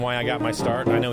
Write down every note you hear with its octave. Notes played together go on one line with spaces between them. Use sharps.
D3
D#4
F2 A2 C#3 F3 G3
F3
D3 D#3 C#4 F4 B4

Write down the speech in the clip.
why I got my start. I know